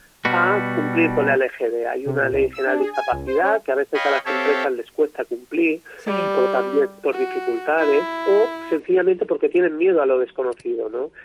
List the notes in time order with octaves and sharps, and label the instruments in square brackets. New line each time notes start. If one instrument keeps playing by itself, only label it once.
[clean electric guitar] B2 G3 F#4
[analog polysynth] C3
A#2
C2
E6
D4
G#4
G#5
C#2
C5
C#4
[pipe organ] C#5 D#5 F5 G5 G#5 B5
C4 G4 A4 C#5 E5 F5
[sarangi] G3
F#4
E4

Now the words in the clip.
a cumplir con la LGD. Hay una ley general de discapacidad que a veces a las empresas les cuesta cumplir, Sí. por también por dificultades o sencillamente porque tienen miedo a lo desconocido, ¿no?